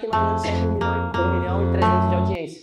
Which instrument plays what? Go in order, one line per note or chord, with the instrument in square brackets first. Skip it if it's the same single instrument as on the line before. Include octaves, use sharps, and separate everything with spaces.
[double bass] F2 [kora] A3
[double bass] F2
[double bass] F2 [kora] A#3
[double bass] F2 [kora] A#3
[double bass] F2
[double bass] F#2 [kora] A3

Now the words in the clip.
tem mais ou menos sempre 1 milhão, e, 1 milhão e 300 de audiência.